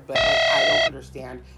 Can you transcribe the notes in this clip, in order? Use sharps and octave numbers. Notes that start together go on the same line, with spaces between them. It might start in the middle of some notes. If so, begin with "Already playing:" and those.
D#5 E5